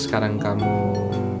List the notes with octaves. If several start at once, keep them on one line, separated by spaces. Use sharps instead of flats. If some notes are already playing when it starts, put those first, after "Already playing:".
Already playing: E2 C#3
A3
E3
B2 F#5
F#3
B2